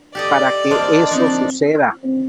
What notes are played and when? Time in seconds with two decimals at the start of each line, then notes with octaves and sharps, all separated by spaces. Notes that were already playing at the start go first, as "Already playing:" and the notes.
0.15 G4 A4 D5 D#5
0.71 A#3 D4 C5 D#5 A5
1.11 F3 D4 D#4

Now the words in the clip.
para que eso suceda.